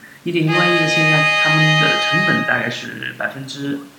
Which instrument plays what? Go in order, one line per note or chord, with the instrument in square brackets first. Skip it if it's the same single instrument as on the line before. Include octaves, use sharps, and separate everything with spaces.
[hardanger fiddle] G#4 D#5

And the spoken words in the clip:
一点一万亿的现在他们的成本大概是百分之